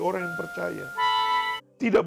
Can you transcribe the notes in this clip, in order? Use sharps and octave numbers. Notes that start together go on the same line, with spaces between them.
F5
A4 B5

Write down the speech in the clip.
orang yang percaya tidak